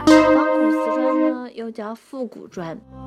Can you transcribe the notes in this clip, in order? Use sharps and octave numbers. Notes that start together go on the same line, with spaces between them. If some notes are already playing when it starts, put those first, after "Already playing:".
D#4 C5